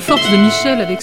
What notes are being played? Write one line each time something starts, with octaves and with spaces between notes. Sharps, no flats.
E5
C6
F#5